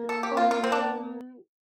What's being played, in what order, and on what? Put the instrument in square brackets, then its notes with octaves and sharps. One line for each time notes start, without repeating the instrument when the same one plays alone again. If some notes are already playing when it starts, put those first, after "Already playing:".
Already playing: [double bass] A#3
[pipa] A4
G4
F4
F4
C4
D4